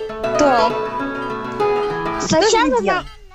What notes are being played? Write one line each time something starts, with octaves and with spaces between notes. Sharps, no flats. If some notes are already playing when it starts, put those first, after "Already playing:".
Already playing: A4
A3
B2 E5
D#5
C#4
C#5
B2 B4
A3 A4
B2
C#4
B2
A3
B2
B3 G#4
A2
E3
A2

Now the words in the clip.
Так. Сначала нам,